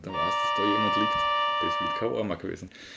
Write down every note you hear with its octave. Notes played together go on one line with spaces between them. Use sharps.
D5 A#5